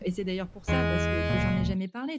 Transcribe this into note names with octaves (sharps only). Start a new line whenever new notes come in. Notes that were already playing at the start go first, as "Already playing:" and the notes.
E2 E3 G#3
D1 C#2 A#2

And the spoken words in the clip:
Et c'est d'ailleurs pour ça, parce que, que j'en ai jamais parlé.